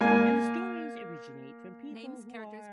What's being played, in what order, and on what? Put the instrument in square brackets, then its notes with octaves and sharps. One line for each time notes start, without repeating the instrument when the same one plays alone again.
[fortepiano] A#3 G#5